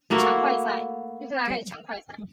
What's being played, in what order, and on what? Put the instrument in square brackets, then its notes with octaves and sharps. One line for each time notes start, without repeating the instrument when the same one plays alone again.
[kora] A3 A#3 E4 F#4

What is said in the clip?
抢快筛，就是大家开始抢快筛，